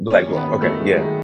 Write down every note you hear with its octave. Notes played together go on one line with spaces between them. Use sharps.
D#2 C#4
D#3
B3
D#2
D#2 A3
D#2 G#3
D#3 G#3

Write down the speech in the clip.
Black Dwarf. Yeah. Okay, yeah.